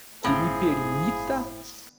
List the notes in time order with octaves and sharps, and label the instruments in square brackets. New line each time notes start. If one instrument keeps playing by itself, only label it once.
[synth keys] G1 F5 B5 [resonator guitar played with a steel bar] A2 C4 [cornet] G#4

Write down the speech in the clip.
que me permita